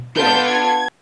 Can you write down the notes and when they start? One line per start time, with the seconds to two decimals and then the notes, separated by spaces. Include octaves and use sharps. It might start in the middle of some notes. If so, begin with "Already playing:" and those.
0.16 B3 D4 F4 A4 G6
0.46 G#6